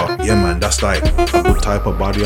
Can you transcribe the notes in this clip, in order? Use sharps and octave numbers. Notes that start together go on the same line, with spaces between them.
F4
F#4
F4
D#4
F4
F4
F#4